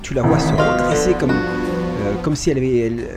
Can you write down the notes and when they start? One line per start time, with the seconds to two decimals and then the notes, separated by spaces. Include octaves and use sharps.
0.23 A1 C3 D#3 E3 B6
0.58 B2 F3 B3 F5 C6
0.91 D3
1.29 G2 F#4